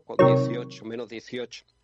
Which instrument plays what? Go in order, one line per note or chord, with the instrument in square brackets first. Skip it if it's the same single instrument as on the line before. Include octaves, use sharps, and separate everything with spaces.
[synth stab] C3 D#3 F#3 C#5